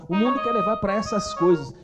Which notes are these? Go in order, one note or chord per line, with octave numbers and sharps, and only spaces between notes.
D#4
C#5
D#5
C#5
D#5
D#5
C#5
A#4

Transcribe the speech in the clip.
O mundo quer levar para essas coisas.